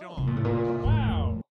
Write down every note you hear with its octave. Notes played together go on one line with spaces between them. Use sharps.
C3
A#2
A2
A#2
A2
F2